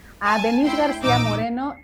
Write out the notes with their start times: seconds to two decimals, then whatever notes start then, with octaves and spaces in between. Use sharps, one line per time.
0.25 G#5 A5
0.64 A3 E4 G5 C6
1.03 A#1 E2 D#4 D6 E6